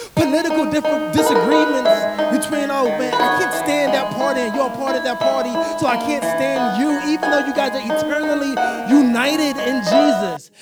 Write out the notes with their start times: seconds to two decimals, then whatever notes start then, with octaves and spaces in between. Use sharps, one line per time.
0.17 D#4
0.50 D#4
0.85 D#4
1.17 D#4 A#4
1.26 B4
1.35 A#4
1.51 D#4 B4
1.85 G#3 E5
2.19 D#4
2.52 G#3
2.86 D#3
3.13 B4
3.19 B3 C#5
3.53 E3
3.87 G#3
4.20 E4
4.54 A#3
4.87 E4
5.21 G#3 E5
5.55 E4
5.88 A#3
6.22 E3
6.56 B3
6.89 F#3
7.23 B3 G#5
7.56 G#3
7.90 D#4
8.23 D#4
8.57 A#3 F#5
8.91 E3
9.25 C#4
9.58 G#3
9.87 D#5
9.91 B3 E5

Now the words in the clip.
political disagreements between, oh man, I can't stand that party and you're a part of that party, so I can't stand you, even though you guys are eternally united in Jesus.